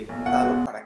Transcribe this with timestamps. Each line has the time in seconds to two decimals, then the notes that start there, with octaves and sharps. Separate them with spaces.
0.09 B1
0.26 B2 F#5
0.42 G#3